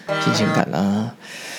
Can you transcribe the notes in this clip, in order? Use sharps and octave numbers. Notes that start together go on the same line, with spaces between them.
D#3 G3
E3
D#3